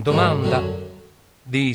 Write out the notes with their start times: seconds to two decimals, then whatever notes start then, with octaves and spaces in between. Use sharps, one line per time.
0.09 G#2 D#3 F#3 A3
0.43 F#2 D3 F#3